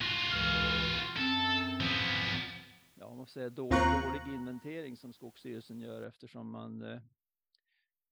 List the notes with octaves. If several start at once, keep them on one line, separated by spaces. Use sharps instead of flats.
F4 F#4
C#2 E3 F6
F#2 C4 A4
F3 B3
D#2 C4 F4 A#5 C#6 F#6